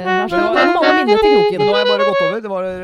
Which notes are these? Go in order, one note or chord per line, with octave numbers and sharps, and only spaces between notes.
F#4
F4
C4 D4 F4
C#4 D#4 F#4
G#4
A4
G#4
G#4
B4
B4
C#5
C#5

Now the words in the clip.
Eh, Her Men skal nå- vi gå gjennom alle minnene til kroken. Men nå har jeg bare gått over. Det, var,